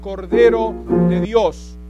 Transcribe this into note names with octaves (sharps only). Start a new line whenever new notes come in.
F#3 A#3 F4 G#4
F3 F#3 A#3 F4 G#4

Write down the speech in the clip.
cordero de Dios